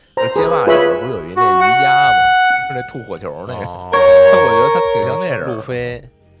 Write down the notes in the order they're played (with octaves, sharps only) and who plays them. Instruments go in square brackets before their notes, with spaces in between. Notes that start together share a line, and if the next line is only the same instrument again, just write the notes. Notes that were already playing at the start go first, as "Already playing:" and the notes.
[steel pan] C5 A#5
G#4 B4
F4 G#4 B4 C#5 E5 B5
[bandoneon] F#4
F#5
[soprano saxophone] A#4 [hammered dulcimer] C#5